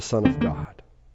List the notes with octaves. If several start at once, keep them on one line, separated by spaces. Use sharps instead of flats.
F1 D#2 D3 C4
A#3